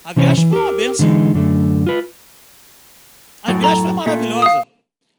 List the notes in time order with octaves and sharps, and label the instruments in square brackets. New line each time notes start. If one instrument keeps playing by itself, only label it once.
[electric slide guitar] C3 E3 C#4 C5 C#5
E3
G4 A#4
D3 E3 G#3 D#4
F#2 D3 A3
F4 B4
[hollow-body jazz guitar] F#2 A2 F#4
[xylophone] A4 A#5
[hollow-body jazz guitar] A#2 A3
[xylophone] F5 D#6